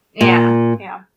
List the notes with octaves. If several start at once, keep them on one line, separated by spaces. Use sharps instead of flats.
A#2